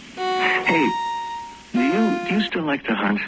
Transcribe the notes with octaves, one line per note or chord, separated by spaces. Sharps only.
F#4
A#5
F4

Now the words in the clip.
Hey, do you do you still like to hunt?